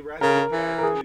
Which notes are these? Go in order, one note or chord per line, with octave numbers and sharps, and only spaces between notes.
C#3 A#4
E3
A#4
G#4